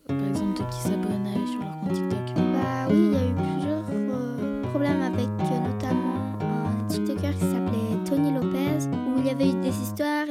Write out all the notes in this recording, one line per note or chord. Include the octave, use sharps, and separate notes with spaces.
C#3
B3 D#4
B2
F#3 B3 D#4
B2
B3 D#4
D#3
F#3 C#4
B2
F#3 B3 D#4
B2
G#3 D#4
F#2
D#3 F#3 C#4
G#2
G#3 C#4
C#3
G#3 C#4
B2
F#3 D#4
G#2
D#3 F#3
G#2
F#3 B3 D#4
G#2
D#3 G#3
G#2
G#3 D#4
F#2
F#3 C#4
G#2
F#3 D#4
D#3
F#3 C#4
C#3
B3 D#4
C#3
F#3 C#4
G#2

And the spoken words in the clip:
par exemple de qui s'abonnent sur leur compte TikTok? Bah oui, il y a eu plusieurs euh, problèmes avec euh, notamment un TikToker qui s'appelait Tony Lopez, où il y avait eu des histoires,